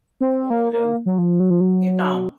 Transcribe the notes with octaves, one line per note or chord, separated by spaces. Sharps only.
C4
A#3
A#3
F#3
F3
F#3
F3
F#3